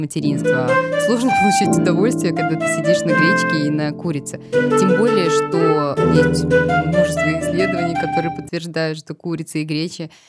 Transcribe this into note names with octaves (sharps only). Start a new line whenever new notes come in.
A2 E3 G3 D4 F4
B4
C5
D5
G5
A2 E3 G3 D4 F4
F5
E5
D5
C3 F3 A3 D4 F4 C5
D3 G3 B3 B4
A4
B4
A4
A4
G4
A4
E2 D3 G3 B3 F4 A4
B4
B4
F5
D5
E5
C3 G3 D4 F4 D5
E5
F5
G5
G5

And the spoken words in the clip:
материнства. Сложно получать удовольствие, когда ты сидишь на гречке и на курице. Тем более, что есть множество исследований, которые подтверждают, что курица и гречи—